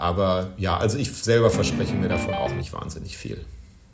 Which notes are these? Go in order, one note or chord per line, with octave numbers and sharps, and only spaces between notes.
D3 G3 C4 G#4
C#3 E3 G3 A#3 D4
A2 C#3 A3 B3
G#2 A#3 D4 F4 G5
D5 G5
C3 F4 G4